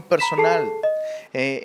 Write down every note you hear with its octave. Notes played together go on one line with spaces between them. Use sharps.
A#5 B5 B6 E7
G#4 A4 A5 C7
D#5